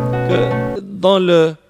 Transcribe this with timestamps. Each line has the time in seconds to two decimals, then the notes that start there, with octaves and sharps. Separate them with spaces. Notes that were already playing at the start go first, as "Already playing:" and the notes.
Already playing: B2 A3 C#4
0.13 F#4
0.31 C#4
0.51 A3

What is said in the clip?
que dans le